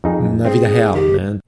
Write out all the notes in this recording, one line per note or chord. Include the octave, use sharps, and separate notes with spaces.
F2 D#4 G#4
C4 G#4
D#3 G4